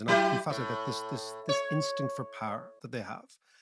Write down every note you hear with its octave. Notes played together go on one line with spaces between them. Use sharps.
F#3 E4 G4
A2
C#5